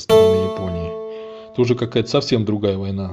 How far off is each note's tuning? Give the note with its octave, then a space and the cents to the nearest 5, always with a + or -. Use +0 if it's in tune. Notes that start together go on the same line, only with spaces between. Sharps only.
A3 +0 A4 +0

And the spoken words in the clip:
стороны Японии. Это уже какая-то совсем другая война,